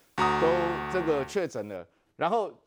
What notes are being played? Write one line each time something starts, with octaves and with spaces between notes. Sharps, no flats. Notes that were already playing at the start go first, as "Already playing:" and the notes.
D2 F#4 A#5 D#6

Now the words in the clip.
都这个确诊了，然后